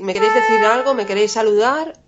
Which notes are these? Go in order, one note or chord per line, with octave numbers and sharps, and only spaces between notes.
A4